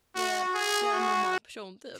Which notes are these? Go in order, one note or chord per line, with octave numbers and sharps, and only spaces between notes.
F#4
G#4
F#4